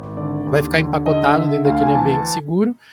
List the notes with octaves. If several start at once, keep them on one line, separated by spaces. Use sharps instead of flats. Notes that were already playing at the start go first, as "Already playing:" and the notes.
Already playing: G#1
D3 D5
D#2
D3
D3 D#5
D3 E5
D2 F5
G#5
E3 A5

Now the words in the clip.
vai ficar empacotado dentro daquele ambiente seguro